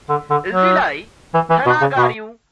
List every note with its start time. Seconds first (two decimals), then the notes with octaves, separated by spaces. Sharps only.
0.09 D3
0.30 D3
0.51 F#3
1.34 E3
1.50 E3
1.66 B2
1.81 C#3
1.97 B2